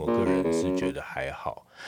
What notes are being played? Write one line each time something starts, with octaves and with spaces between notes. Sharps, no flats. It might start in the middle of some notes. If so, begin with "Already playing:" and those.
A#2
F#2
E2
F#2
F#2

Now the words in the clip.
我个人是觉得还好。